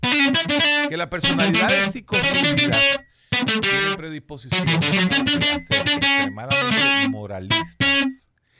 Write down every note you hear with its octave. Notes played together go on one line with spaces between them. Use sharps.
B3
D4
C#4
E4
D4
E4
D4
C#4
G3
A3
G3
B3
C#4
C#4
D4
D4
C#4
B3
A3
G3
F#3
E3
D3
G3
F#3
C#4
D4
D4
C#4
D4
C#4
C#4
B3
A3
D4
C#4
E4
C#4